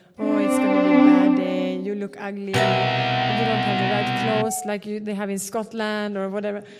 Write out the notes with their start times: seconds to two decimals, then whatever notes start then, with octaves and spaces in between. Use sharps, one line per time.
0.20 C4 D4
2.54 C2 B2 A#4 E5 F#5